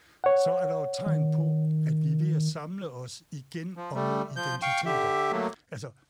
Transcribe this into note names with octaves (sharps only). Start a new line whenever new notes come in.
C#5 F#5
D#3
F3
G3 A3
F3 G6
F5 G5 C#6
D3 G4 E5
F#3 A3 A#3